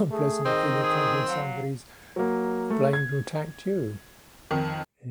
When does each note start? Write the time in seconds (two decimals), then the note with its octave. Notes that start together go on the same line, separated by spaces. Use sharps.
0.11 A3 G#4
0.45 D#3 C4 D#5
0.83 G#4 D#6
1.28 F#3 F5
2.16 F#3 A#3
2.70 A3
2.93 G#6
4.51 F2 D#3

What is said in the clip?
unpleasant feeling that comes when somebody's blamed or attacked you? And